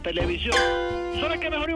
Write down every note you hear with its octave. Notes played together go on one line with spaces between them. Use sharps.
C#2
F4 G4 B4 C6 G6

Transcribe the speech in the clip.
televisión. Solo hay que mejorar